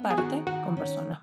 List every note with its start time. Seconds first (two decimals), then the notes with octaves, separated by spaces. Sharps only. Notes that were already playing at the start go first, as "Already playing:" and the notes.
Already playing: B3
0.10 G#4
0.18 D#3 F#4
0.47 D#3 F#4
0.77 C#4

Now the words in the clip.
parte con personas